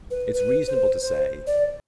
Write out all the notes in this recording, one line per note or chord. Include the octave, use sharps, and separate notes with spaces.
B4
B4
C5
C5
D5